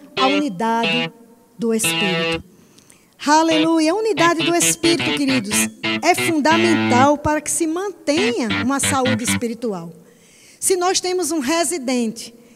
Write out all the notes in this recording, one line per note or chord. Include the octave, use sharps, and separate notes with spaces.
G3
E3
E3
E3
D3
D3
E3
D3
B2
D3
B2
A2
A2
B2
A2
B2
G2
G2
A2
G2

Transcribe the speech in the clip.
a unidade do Espírito. Aleluia! A unidade do Espírito, queridos, é fundamental para que se mantenha uma saúde espiritual. Se nós temos um residente,